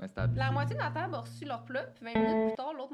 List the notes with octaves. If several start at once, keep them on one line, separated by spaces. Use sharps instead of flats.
A#2 A#3
A3